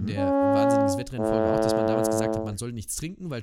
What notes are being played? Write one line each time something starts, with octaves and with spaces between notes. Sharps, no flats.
C#4
A2